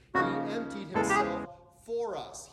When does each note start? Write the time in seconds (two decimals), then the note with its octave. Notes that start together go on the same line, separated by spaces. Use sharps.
0.15 C#3 F3 A#3 D#4 F#4
0.94 E2 C#3 E3 G#3 B3 A4
1.09 G4
1.15 G#4